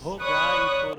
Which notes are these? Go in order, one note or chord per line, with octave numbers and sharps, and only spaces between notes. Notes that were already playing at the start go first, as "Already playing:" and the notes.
C#5 D5 B5 C#6 D#6 F#6